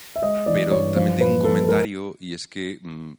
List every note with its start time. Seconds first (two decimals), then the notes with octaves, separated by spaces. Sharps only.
0.16 E5
0.22 G#3 D#5
0.46 E3 D5
0.71 G2 C#5
0.95 F3 C5
1.20 A#2 B4
1.44 F3 A4
1.63 A4
1.69 G#3 A#4